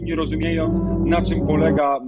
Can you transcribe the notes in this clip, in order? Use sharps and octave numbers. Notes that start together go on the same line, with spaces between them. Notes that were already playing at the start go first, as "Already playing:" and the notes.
Already playing: B1 A2 F#3
A1 G2 F#3 E4
E2 D3 G3 C#4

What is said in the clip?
nie rozumiejąc, na czym polega